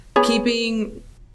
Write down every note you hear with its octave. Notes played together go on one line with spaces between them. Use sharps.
B3 G#4 C#5